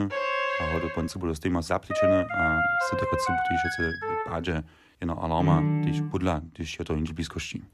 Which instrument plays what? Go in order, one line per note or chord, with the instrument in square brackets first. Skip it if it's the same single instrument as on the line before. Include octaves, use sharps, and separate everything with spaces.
[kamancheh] C5 C#5
[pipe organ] D#5
F5
C5
F#5
G#6
A4
[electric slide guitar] D3 [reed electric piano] D#3 F#3